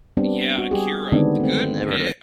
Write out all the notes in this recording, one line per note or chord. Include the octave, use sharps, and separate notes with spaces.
G3 B3 C4 D4
F#4
G3 G4 G#4
D3 D#3 G#3 B3 C4 D4
A3 C4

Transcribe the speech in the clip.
Yeah, Akira, the good. Never heard of it.